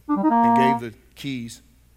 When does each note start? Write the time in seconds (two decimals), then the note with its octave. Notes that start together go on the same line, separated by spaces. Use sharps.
0.09 D4
0.16 G3
0.23 D#4
0.30 A#3